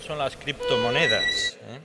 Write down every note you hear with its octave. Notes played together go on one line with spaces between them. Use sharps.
B4
B6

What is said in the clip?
son las criptomonedas,